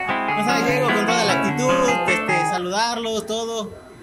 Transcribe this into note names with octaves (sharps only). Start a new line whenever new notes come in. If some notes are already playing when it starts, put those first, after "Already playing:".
Already playing: F#4
G#3 C4 E4
D3 G#4
F3 G#3 C#4
D3
F3 G#3 B3 E4
F3 F#4
A3 C#4 E4
D3
F3 G#3 C#4
F3 G#4
A3 D4 A4
D#3 G#4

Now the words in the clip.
O sea, llego con toda la actitud, este, saludarlos, todo.